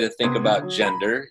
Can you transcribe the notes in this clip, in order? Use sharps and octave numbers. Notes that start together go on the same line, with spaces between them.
C3 B3 C6 D#6 G#6
D3
F#3
A#5 B5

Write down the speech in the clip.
to think about gender.